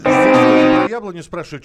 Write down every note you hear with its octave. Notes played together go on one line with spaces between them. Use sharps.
C4 D#4 E4 G4 B4 C5
B2 D#4